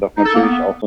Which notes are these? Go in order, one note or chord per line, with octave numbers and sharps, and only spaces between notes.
D#4
A4
A#3
B3